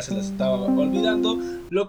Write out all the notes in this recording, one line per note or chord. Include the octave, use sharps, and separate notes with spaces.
G3
G3
C4
F4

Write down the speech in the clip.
se les estaba olvidando. Lo